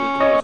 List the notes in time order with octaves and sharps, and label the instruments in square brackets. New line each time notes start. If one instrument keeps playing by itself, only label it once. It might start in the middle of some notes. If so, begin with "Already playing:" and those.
Already playing: [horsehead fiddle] C#4
[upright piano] C#5 D#5